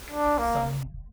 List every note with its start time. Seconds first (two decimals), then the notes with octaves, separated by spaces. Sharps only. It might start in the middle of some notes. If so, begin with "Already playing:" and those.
0.10 D4
0.38 A#3